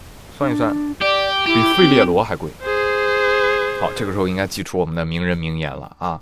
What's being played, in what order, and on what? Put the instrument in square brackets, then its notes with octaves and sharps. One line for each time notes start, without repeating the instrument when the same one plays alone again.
[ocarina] D4
[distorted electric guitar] G4 [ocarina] D5
[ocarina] E4 [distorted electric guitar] G4
[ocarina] C4
[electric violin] G#4 C5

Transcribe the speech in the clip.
算一算。比费列罗还贵。好，这个时候应该记出我们的名人名言了啊！